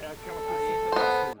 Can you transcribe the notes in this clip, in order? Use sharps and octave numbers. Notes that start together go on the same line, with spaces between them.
A4
B3 C5